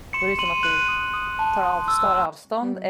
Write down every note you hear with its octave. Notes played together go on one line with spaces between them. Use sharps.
C6 C#7 E7
C6 D#7 F#7
F#6 D#7 F#7
D#6
D#6
A5
C6
E6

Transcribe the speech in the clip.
då är det som att du Tar avstånd. tar avstånd Mm.